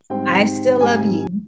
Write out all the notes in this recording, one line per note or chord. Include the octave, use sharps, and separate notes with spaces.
G#2 G3 C4 G5
G#2 G3 C4 G#5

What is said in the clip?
I still love you.